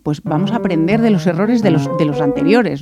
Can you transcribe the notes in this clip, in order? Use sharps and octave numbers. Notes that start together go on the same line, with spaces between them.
D3
G3
D#3
A#3
C#3
C5
B3
C#4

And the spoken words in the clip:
pues vamos a aprender de los errores de los, de los anteriores,